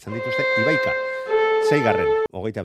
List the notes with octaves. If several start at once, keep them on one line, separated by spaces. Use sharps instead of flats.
C5
A4
A4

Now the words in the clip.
izan dituzte. Ibaika, zeigarren, hogeita